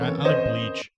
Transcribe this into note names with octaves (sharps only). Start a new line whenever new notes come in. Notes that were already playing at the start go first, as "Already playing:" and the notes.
Already playing: D#2 C#3 E3 C4 A4 C#5
C5 D#5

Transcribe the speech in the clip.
I, I like Bleach.